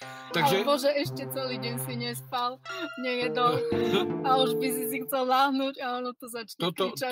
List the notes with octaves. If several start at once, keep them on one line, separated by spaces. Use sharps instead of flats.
C3
A#3 E4 B4 D#6
C3
E5 F6
D#3 A#4
D3 A3 A#3 F4 A5
E3 A4